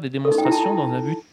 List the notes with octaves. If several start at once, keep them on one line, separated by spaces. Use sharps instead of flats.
A4
D#4
G5
E4
A5